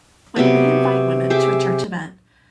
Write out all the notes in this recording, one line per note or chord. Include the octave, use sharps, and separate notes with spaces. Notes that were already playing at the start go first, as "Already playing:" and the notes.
C3 F#3 B3
G4 G#4 E5 D6